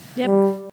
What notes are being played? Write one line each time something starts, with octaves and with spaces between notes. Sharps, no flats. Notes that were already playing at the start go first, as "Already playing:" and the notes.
G3